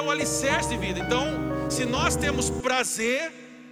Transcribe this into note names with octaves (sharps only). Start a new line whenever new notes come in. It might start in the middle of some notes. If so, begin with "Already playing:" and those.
Already playing: D#3 A#4
C2 D5
C2 A#5
F#3
D#3
C3
D3
D#2
G3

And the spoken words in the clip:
o alicerce de vida. Então, se nós temos prazer,